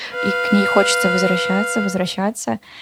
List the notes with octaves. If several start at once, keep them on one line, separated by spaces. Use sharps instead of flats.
B4 F5